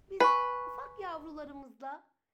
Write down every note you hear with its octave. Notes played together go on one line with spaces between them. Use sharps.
B4 G#5 C#6